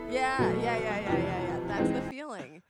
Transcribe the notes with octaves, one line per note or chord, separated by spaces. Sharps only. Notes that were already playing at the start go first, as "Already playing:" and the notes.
Already playing: B3 E4 A4
B2 F#3 A3
F2 C3 E3
E3 G#3 C4 D#4